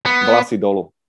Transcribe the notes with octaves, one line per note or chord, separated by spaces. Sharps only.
B3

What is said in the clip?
vlasy dolu,